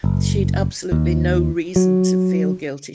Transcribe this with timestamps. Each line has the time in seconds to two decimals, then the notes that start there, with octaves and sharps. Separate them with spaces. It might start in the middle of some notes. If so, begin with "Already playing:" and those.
0.04 F#1
0.92 D#2
1.76 F#3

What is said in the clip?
she'd absolutely no reason to feel guilty.